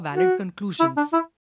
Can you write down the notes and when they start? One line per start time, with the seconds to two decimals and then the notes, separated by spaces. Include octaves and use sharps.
0.13 F#4
0.80 E4
0.97 D4
1.13 E4